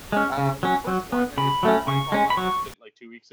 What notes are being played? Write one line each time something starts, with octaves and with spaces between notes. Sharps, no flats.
G#3 C#4
C#3
F#3 C#4
F#3
B3
C#3 B5
F#3 A3 C#4
C#3 C#6
G#3 C#4
B5
F#3 C#6